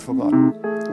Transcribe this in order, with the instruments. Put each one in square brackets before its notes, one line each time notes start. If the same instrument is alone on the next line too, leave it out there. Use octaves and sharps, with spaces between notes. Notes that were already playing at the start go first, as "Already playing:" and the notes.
[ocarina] C4
D4
[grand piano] C3 [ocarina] D#4